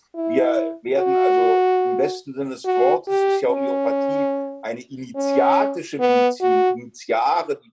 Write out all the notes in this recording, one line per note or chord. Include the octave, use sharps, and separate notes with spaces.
E4
F#4
F#4
G4
C#4
C#4
B3
F#4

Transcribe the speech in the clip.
wir werden also im besten Sinne des Wortes ist ja Homöopathie eine initiatische Medizin, Initiare, die